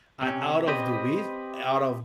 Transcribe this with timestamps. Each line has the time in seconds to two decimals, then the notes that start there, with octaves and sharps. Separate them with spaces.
0.23 C3 C#4
0.68 C4 G4 B4 D#5